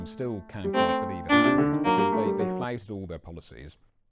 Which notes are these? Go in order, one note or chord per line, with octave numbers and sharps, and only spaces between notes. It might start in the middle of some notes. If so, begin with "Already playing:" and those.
Already playing: A3
G3
A3 C4
A#2 D4
C3
D3
D#3
F#3 A#3
G3
A3
G3
F#3